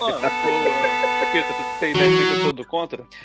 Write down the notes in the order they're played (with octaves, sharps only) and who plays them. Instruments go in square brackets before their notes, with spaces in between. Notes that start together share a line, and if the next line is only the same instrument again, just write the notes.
[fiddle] B3 A4
[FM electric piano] E3 F#4 [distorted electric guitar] F#3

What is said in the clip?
Ô, Peter, tu ter ideia como é que eu sou do contra,